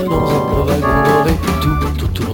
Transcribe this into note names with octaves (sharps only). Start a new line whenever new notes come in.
B2 G3 C6
A3 C#4 G#4 C#5 D5
D6